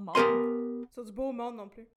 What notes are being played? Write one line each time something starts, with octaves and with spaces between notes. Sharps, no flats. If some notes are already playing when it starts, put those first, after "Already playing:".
B3 G4 A#4 G#5 C6